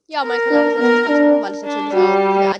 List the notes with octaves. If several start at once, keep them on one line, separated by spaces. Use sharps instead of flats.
A#4
D4
B3 A#4
D4
D4
G3 F#4